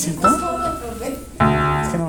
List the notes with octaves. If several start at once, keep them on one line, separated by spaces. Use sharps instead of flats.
E6
D2